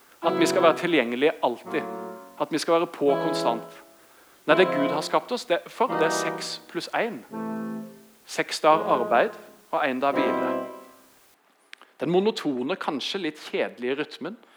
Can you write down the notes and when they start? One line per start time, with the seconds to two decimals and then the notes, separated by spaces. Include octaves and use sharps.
0.23 C#3 F#3 B3 E4
1.64 A2 F#3 A#3 C#4 F4
3.06 E3 G#3 C#4 E4
4.47 F3 G#3 C4 E4
5.88 E3 G3 A#3 D#4 F#4
7.29 C3 E3 A3
8.70 A2 F3 G#3
10.11 B2 G3 C4 E4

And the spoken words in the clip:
at vi skal være tilgjengelige alltid. At vi skal være på konstant. Nei, Det Gud har skapt oss det for, det er seks pluss én. Seks dager arbeid og én dag hvile. Den monotone, kanskje litt kjedelige rytmen.